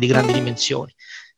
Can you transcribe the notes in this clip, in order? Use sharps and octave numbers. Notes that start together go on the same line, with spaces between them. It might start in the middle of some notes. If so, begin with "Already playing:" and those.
A3
G#4
A4
F#4
D4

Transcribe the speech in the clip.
di grandi dimensioni.